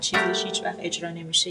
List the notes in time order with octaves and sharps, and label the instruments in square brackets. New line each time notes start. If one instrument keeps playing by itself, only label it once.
[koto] F#3 G3 A3 G4 A#4